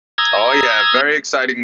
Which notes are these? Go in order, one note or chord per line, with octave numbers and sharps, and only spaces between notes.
A#5 D#6 E6 G#6